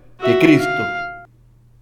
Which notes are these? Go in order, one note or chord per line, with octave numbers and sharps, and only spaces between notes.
F#4 E5
F5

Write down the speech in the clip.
que Cristo